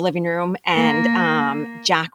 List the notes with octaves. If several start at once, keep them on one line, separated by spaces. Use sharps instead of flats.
A#3